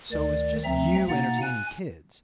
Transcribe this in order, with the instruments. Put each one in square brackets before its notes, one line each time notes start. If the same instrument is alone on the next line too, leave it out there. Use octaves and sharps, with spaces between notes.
[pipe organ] D2 D#3 D5
D2 F3 C4 E5 A#5
B2 A#3 D#4 F#5 A#5 A6
G#5 F#6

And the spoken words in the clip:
So it was just you entertaining kids.